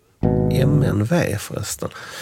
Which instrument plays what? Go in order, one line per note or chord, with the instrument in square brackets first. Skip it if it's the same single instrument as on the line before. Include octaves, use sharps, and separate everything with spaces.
[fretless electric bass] G#1 B2